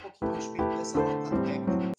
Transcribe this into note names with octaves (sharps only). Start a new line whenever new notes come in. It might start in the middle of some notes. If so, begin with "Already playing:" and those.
A3 E4 G4 B4
A3 E4 G4 B4
D3 A3 E4 A4 C5
A2 E3 G3 C4
A2 F#3 C4